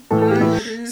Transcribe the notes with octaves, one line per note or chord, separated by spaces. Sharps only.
A2 E3 A4
A4
G4
A2 E3 E4